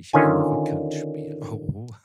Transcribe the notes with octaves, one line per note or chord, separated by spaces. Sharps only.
D3 D#3 C#4 F4 G#5